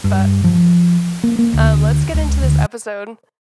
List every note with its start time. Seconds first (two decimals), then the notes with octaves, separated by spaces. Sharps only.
0.04 G2
0.44 F3
1.24 A#3
1.39 A#3
1.54 D2
2.14 C#2
2.43 D2